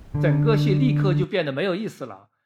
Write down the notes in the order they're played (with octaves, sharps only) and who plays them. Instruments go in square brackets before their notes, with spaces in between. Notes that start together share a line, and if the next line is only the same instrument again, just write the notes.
[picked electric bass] D3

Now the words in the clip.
整个戏立刻就变得没有意思了，